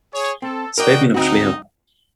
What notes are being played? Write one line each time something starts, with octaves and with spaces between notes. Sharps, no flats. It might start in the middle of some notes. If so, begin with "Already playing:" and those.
G#4 C#5
C4 A4
F#4 A#4 D5 D#5 G5
D2 C4 D#4 F#4